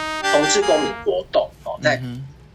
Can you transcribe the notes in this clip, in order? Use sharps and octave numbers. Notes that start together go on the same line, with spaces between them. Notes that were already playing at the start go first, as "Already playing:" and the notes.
Already playing: D#4
D4 G4
G4
A#3 G#4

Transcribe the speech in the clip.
同志公民活动哦，在嗯